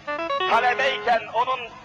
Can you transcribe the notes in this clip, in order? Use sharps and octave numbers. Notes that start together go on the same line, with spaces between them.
D4
E4
C#5
F#4
G#3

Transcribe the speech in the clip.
talebeyken onun